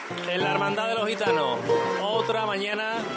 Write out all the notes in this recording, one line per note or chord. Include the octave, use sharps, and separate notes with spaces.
F3
D3 A4
G3
G3
F#3 A#4
A#2
A#4
F#3
C3 A#4